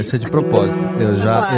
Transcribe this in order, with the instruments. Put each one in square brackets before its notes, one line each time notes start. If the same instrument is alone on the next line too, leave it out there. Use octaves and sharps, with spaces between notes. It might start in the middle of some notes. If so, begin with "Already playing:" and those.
[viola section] E3 F#3